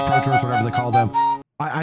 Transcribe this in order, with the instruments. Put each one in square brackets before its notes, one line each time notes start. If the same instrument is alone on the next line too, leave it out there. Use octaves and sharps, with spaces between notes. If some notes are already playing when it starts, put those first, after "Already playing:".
Already playing: [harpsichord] C#3
[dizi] F#5
F#5
F#5
F#5
G5
A#5